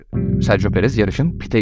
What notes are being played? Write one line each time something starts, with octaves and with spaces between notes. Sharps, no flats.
A#1 F#2 A2 C3 F3 G3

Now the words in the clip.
Sergio Perez yarışın pite